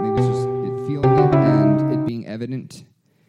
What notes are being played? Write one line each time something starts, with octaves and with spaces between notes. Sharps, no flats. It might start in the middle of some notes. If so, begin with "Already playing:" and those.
Already playing: G4
B2
C3 G4
D3 F#4
C#3 E4
D#4